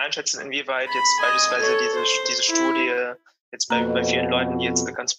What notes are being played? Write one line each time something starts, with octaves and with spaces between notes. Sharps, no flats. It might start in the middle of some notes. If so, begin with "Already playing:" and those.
B5
D#5 G#5
A4 C#5
C5
E4
F2 B2 A#3 A#5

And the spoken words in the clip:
einschätzen, inwieweit jetzt beispielsweise diese, diese Studie jetzt bei, bei vielen Leuten, die jetzt ganz